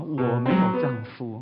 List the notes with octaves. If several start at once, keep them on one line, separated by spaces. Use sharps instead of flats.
B2
F#3 C4
B3